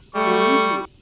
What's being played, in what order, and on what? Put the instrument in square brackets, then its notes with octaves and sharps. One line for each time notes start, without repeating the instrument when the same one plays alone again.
[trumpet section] G3 C#6 [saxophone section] A3